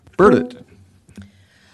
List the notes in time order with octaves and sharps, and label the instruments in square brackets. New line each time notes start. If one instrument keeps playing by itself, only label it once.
[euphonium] B3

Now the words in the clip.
Burditt?